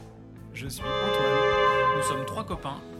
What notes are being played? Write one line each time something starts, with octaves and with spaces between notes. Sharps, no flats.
G#4 C5 D5